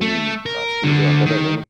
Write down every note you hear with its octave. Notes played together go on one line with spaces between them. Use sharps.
A3
A#4
D2 D3
D#3